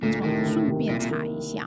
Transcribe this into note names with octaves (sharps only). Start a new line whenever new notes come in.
D2 A#2
A2 C3 D#3
D2
C3 D#3
C2 A#2
A#2
D#3 A#3